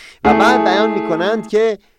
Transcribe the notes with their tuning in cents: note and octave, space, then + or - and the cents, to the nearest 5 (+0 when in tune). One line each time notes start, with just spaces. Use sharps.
A3 +0 E4 -15 G#4 +0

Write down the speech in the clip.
و بعد بیان می کنند که